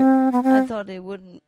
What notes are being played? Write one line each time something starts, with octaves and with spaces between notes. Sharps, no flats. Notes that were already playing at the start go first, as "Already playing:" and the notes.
Already playing: C4
B3
C4